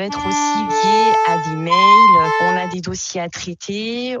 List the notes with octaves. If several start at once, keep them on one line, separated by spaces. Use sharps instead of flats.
D4
A4
C6
A4